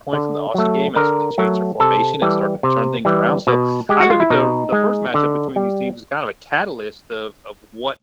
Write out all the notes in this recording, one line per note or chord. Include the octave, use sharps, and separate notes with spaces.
D3
F#3 A3
D3 A#4
F#3 A3
C3 A4
E3 G3
C3
E3 G3
B2
G#3 G4
F#4
F4
E4
B2 D#4
G#3
D3
G3